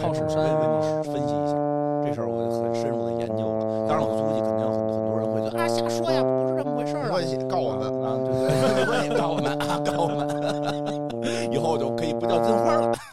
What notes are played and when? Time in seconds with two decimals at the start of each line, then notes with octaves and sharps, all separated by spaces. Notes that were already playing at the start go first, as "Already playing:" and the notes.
Already playing: D#3
1.05 D3
2.16 A#2
3.27 A2
5.51 A#2
6.08 C3
6.64 D3
7.19 C3
8.87 D3
11.11 A#2
12.22 A#2